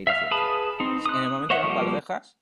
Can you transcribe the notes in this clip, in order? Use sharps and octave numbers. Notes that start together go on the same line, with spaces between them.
E5 F5 F6
G#4 B4 A5 B5 D#6
C4 D#4
D#6 F#6
C5 C#5 D#5 E5 F#5
F3 G3 A#3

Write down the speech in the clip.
ir haciéndolo. En el momento en el cual lo dejas,